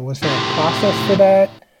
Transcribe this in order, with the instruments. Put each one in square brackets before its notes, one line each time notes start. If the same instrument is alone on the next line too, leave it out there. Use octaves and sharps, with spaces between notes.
[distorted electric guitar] A2 C3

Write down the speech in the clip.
Was there a process for that